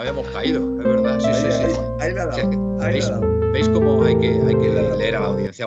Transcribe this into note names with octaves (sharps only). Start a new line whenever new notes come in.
C2 A#4
C4
A3 C5
D5
D5
A#2 E5
D5
A#1 C5
A#1
G3
A2
E2 A4
A4
A3 A4
G4
E3 A#4
A#4
C3
C5
G1 C5
A#4
G3 A4